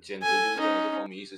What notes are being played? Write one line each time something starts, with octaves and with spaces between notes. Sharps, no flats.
A4 G#5
C#4 D#4